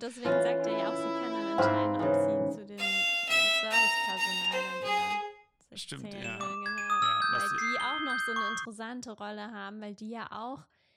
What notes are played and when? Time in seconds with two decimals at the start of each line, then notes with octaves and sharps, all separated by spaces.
0.25 E3 C#4 F4
0.60 E4
1.58 G#2 C4 B4 C5 F5
1.99 C#3 E3
2.78 F5
3.28 E5
3.71 A#5
4.17 A#5
4.52 C5
4.83 G#4
6.24 E7
6.41 D6
6.66 G#6
6.78 D#7
6.90 D#6
7.02 E6
7.22 G6
7.58 C7
7.80 G7
8.10 G6
8.36 C#6